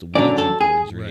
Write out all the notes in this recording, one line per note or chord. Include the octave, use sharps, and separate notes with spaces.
F#2 D3 F#3 D5
A4
G#4